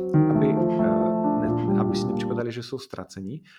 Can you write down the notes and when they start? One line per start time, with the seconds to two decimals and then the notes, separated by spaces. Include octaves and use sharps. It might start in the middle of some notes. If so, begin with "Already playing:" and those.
Already playing: F#3 C4
0.14 D#3
0.35 A3
0.57 F3
0.79 A3
1.01 F3
1.24 D4
1.45 A#2
1.68 G3
1.89 A#2
2.12 A#3